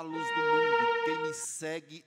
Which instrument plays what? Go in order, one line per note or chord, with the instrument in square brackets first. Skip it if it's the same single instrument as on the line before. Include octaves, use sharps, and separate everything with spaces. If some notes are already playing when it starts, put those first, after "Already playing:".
[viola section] A#4